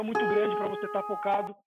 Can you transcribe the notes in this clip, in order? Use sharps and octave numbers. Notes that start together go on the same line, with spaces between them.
G#4